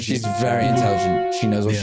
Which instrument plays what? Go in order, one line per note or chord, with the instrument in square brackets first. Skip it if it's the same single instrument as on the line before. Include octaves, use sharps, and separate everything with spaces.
[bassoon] F4
[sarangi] F#4